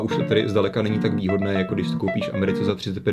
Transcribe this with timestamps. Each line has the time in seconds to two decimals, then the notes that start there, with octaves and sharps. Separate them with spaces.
0.11 D3 F3 A3 A#4
0.21 C#5
0.31 D5
0.40 E5
0.90 D3 F3 A#3
1.29 E5
1.42 E5
1.55 E5
1.69 A2 E3 A#3
2.08 E5
2.21 D5
2.34 C#5
2.47 D3 G3 A#3 A#4